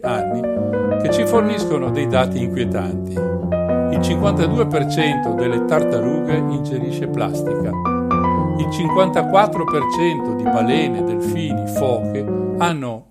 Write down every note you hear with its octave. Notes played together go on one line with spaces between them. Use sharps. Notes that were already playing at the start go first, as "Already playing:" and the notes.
F#3 D#5
F5
A#3 D#5
D5
G#2 D5
B4
G#2
D#5
F3 D5
G#3
F3
A#2
F#2
F3
F#2
F#2
F2 B4
F2
D#5
B3 D#5
F2
D3
D3
D3 F5
F5
B3 G#5
G#5
F3 F5
B4
B3 A#4
F3 D5
B3
D3
D3
F3
D3
F3 D5
B4
F2
B5
B3 D6
F2 D6
B5
D#3
D#3
A#5
B3 B5
A#5
D#3 F#5
F5
F3 D#5
B5
B3 D6
B5
F3 A#5
B3
A#3 F#5
F3
F3
G#2
G#2 F5
G#2 D#5
G#2
F#3
F#3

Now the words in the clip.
anni che ci forniscono dei dati inquietanti. Il 52% delle tartarughe ingerisce plastica. Il 54% di balene, delfini, foche hanno